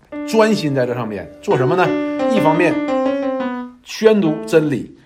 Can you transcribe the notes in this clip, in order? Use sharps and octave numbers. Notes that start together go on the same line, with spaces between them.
D4
F#4
D4
C4
D4
D#4
D4
C4
C#4
C4
B3
A3